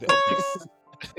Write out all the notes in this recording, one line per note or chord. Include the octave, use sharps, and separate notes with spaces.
C#5